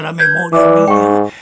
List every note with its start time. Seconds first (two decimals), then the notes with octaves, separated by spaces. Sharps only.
0.19 B4 G6 G#6
0.53 E3 D5 E5 D6
0.88 G#2 G5 C#6